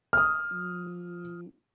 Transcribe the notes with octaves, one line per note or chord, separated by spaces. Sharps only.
D#6 F6